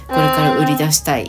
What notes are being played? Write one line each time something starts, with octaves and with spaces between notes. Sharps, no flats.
C4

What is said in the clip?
これから売り出したい。